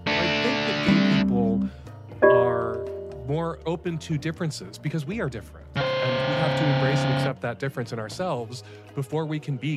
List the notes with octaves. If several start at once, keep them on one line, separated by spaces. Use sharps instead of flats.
A3 D4
G3 C4
F4 G4 D5 D#5
C#3 C5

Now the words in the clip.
I think that gay people are more open to differences because we are different. And we have to embrace and accept that difference in ourselves before we can be